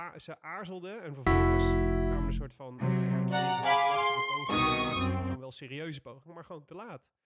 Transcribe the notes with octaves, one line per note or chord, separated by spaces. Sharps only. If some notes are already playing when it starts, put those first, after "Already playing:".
F1 E4 F#4 E5 B6
C3 F#3
F#4 D5 F#5 A#5
G#4 F5 G#5 B5 D6
C6
C2 B2 D#3 C#6 D#6
F#2 C4